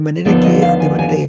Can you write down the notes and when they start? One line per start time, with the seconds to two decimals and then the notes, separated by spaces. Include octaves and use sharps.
0.25 D#2 D3 F3 B3 D#4 D5
0.44 D#5
0.62 F5
0.80 G#5
0.99 G#5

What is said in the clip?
manera que, de manera que,